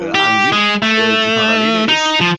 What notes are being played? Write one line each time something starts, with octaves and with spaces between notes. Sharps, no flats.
G4
G#3
A3
D#4
F3